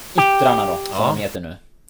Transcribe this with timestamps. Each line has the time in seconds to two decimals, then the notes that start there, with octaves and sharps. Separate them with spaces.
0.18 G4